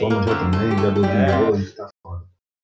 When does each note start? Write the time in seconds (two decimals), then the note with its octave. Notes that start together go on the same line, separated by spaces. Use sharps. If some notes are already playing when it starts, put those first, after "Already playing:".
Already playing: D#3
0.10 A#3 A#4
0.27 D3 A3 A#3 C4 A#4
0.53 A3 A4
0.71 G4
0.77 A3 A4
0.96 A4
1.03 G3 G4
1.28 D3 F3 G3 C4 G4